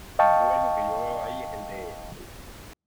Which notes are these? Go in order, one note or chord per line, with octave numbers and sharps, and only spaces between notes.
D#5 F5 G5 A5 C#6